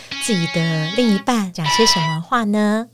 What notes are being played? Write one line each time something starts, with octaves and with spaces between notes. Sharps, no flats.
C#4
A3 E4 B5